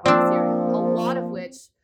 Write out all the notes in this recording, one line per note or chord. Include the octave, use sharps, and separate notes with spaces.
F3 A#3 C4 D4 D5 E6